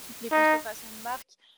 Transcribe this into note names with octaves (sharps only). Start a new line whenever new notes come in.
D#4